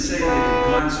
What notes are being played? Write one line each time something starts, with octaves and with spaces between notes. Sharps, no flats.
E3 B3 B4